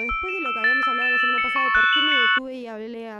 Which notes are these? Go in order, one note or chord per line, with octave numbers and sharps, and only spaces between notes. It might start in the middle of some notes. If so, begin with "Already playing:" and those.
Already playing: D7
E6
E7
E6
A6
E6
E7
F#7
C#7
C#6
F#6
F#7
C#7